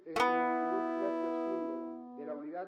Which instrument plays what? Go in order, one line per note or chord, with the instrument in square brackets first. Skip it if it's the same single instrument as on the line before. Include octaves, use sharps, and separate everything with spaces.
[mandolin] A3 B3 [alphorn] E4